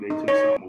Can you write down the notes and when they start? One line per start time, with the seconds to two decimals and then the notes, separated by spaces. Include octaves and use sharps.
0.10 D#4
0.28 C#5